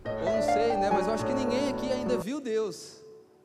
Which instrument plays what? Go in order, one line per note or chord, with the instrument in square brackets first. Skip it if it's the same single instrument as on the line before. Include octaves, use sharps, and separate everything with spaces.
[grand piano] A2 [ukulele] D#5
[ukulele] E5
[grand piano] D4
[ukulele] F5
[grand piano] D4
[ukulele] G5
[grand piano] F#3 [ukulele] G#5
[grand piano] A2
B3
D4
F#3